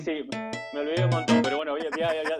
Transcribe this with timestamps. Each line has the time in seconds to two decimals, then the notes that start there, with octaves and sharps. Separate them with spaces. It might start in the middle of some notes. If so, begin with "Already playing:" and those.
0.32 A3
0.53 E5
0.97 B2
1.12 F#5
1.28 G#2 A#3 D#4 A#4 E5
1.44 F#5